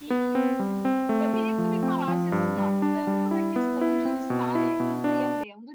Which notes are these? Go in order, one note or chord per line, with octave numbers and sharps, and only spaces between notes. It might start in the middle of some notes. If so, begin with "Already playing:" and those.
B3
C4
G3
C4
A3
A3
F3
C4
F3
G2
G3
D4
G3
E4
B3
E4
C4
B2
E4
B2
D4